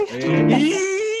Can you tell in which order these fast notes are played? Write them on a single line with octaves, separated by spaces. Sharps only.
E4 D#3 F4 D4 A3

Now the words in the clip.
eh.